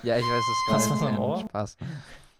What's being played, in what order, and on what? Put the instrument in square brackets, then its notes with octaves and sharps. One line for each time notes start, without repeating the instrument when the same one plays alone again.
[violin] C6
[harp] G#3 A3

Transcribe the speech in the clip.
Ja, ich weiß, es war was am Ohr. Spaß.